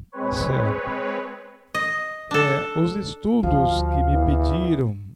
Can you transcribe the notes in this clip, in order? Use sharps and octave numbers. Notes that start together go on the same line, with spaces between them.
G#3 C4 B4 C#5
D#5
D4 A4
D2 F3 F5
E2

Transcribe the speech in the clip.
nesse certo. podcast? É, os estudos que me pediram